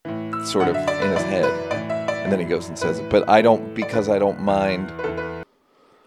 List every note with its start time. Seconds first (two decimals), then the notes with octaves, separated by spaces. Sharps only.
0.05 A2 E3
0.33 E6
0.60 F#2 D3 F#5
0.74 E5
0.88 D5
1.02 B4
1.15 F#2 E3 D5
1.43 B4
1.71 A2 D5
1.75 E3
1.90 E5
2.08 D5
2.26 F#2 E3
2.81 A2 E3 B4
3.37 A2 E3 A4
3.82 D5
3.93 E2 D3 B4
4.48 E2 E3
4.99 B4
5.04 E2 A4
5.07 E3
5.17 B4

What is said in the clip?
sort of in his head, and then he goes and says it. But I don't because I don't mind.